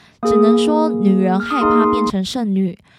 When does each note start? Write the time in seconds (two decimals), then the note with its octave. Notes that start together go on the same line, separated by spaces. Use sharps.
0.23 A#3 G#4 D#6
1.40 F6
1.51 D#6
1.61 A#3 D#4 G#4 C6
1.84 C6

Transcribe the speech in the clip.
只能说，女人害怕变成剩女。